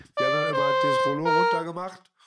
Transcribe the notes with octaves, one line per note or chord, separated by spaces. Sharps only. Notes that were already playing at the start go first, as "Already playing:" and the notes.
D5
C5
A#4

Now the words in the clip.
Wir haben dann immer das Rollo runtergemacht